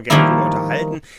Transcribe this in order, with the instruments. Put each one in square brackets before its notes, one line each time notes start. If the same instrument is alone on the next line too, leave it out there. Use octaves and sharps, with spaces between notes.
[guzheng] D#3 F3 G3 A#3 E4